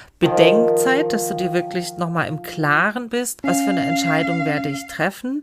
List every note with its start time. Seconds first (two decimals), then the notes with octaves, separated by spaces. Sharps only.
0.23 D#3 F3
3.44 C#4 F5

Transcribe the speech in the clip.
Bedenkzeit, dass du dir wirklich nochmal im Klaren bist, was für eine Entscheidung werde ich treffen.